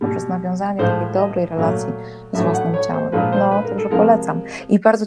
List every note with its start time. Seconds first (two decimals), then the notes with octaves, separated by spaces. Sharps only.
0.01 B2 G3
0.79 A2 F3 G#3 C5
1.18 D#5
1.57 A#2 F#3 A3
2.34 A2 F#3 A3 E5
2.54 F#5
2.74 C#5
2.93 C5
3.12 A#2 F3 G#3 B4
3.32 C5
3.51 B4
3.65 A#4
3.78 A4
3.91 C3 F3 G#3 A#4